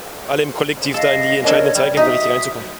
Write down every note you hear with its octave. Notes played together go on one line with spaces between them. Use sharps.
A4 D#5 F5
B2 D4 A4 A#4 C#5
G3 C#5 D5 G5
D#4 F#4 E5 D#6